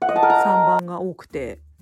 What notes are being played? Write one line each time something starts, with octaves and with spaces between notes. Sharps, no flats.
F#5
D#5
A5
A#4
A#5